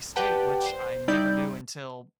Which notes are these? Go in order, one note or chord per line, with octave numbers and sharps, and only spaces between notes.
G4 B4 D5 F#5 G5 A5
C5
G3 D#4 E4 D5 G6